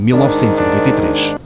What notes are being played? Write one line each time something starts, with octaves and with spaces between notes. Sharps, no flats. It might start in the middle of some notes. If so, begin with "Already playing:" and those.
G#2 D#3 D4
D4
D4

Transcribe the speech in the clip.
1993.